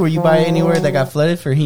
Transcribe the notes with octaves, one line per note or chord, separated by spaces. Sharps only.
F3
F#3